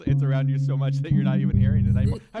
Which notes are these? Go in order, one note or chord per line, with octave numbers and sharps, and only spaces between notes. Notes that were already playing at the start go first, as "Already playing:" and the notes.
C#3 C4
C#3 F#3 G3 D4
E1 A2 C3 G3